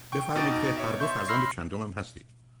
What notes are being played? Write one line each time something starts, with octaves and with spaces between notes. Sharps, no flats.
G5 C#6
B2 D#4 D6 A6 D7
C#5 E5
E5 C6 C#6 G6
B5 C6 E6 F6 A#6 C7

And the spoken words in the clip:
بفرمایید که هر دو فرزند چندم هم هستید.